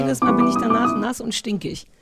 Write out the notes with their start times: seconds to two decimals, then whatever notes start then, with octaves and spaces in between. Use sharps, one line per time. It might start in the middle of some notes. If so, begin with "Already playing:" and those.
0.22 D6
0.26 E3 G3 B3 C#6
0.40 D6
0.55 D#6
0.70 D6
0.85 D#6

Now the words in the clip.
jedes Mal bin ich danach nass und stinkig.